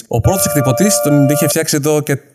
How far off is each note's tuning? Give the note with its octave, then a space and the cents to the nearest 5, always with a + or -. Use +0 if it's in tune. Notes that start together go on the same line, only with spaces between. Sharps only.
D5 +0 F5 +10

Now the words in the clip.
Ο πρώτος εκτυπωτή τον είχε φτιάξει εδώ και